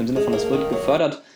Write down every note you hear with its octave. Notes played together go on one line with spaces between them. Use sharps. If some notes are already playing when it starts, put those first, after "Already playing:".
G#3
A#3
D#3
F#3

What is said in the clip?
im Sinne von, es wird gefördert,